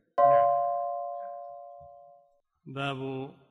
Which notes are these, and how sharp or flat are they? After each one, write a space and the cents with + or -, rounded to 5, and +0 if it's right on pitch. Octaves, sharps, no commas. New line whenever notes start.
D5 -45 F5 +0 C6 +0